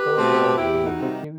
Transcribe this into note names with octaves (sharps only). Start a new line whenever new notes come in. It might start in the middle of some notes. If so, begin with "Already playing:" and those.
Already playing: G4 B4
B2 A3 C4
E2 E4 G4
D#4 F#4
C3 D#3 G3 C4